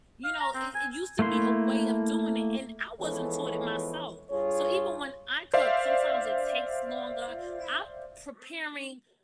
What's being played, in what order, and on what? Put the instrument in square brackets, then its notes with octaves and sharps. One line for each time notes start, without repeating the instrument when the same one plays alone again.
[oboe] F5
A#5
C4
G#5
[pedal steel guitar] A3 A#3 E4 C6
[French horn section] E3 F3 G#3 B3 A4 C#5
G2 F4 G#4 C#5
[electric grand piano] C5 D5 E5 F5